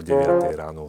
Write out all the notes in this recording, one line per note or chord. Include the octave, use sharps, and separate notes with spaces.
C#3
F3